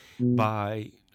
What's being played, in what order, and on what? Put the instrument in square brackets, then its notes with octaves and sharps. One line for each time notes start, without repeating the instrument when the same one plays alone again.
[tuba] B2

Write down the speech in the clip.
by